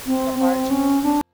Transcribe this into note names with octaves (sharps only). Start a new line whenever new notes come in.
C4
C4
C#4
D4